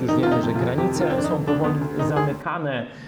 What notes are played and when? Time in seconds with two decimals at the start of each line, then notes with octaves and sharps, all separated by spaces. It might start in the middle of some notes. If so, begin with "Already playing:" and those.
Already playing: F2
0.08 D#3 D#4
0.23 C3 F4
0.32 D#4
0.43 F2
0.55 F4
0.60 F2
0.78 C3 G4
0.95 D#3
1.01 F4
1.10 C4
1.12 F2 D4
1.24 D#4
1.30 F2
1.47 D2 D4
1.64 D2 B3
1.81 D2
1.99 D#3 D#4
2.16 D2 G#4